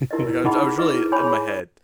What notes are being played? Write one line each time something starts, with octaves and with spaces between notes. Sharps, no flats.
E4 A#4 D#5
D#4 G#4 D#5 F#5 B5
E4 G#4 B4 D#5
G#4 C#5 G#5 B5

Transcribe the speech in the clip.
Like I was, I was really in my head.